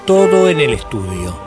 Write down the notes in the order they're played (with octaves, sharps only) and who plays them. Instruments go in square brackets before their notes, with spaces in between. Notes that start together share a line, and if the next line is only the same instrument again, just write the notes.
[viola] A4